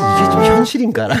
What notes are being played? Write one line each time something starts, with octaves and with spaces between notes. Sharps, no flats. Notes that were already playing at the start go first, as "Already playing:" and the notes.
Already playing: G3 G4
F#2
E3 A3 A4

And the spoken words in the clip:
이게 좀 현실인가라